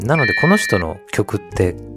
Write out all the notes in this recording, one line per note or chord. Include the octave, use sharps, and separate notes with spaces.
A6 A#6 D7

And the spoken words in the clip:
なのでこの人の曲って、